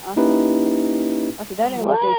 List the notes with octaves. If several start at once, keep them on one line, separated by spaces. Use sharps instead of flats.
A#3 C#4 D#4 E4 G4 B4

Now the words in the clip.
I said, I said that ain't what, What?